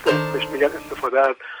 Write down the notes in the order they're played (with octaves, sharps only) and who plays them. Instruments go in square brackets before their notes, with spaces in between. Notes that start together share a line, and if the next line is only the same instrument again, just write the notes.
[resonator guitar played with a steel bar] D#3 D4 G4 A4 C5 A#5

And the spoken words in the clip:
بهش میگن استفاده از